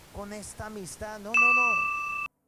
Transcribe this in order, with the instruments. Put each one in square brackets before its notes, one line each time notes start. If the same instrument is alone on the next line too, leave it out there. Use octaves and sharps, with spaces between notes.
[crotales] D6 E7